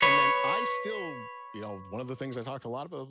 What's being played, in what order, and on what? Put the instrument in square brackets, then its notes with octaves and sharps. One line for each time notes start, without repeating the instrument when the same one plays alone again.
[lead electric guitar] B4 C#5